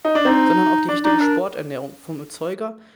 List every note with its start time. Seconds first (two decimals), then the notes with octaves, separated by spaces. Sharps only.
0.05 D#4
0.15 D4
0.25 C4 D#4
0.89 D4
1.04 D4 D#4
1.20 D4 A#4